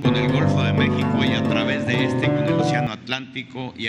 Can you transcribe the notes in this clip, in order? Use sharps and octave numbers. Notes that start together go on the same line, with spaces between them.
G1 B2
C3
G2
B2 A3
B2
A2
C3
B2
C3 D4
B2
D3
C3
D3 D4
E3
D3